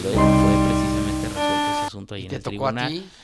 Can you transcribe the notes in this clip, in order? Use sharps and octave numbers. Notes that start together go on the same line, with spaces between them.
C2 G3 D#4 C6
D4